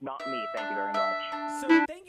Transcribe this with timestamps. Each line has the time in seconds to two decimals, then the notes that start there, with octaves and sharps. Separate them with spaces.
0.20 E5
0.57 D4
0.94 E5
1.32 D4
1.69 D4 E4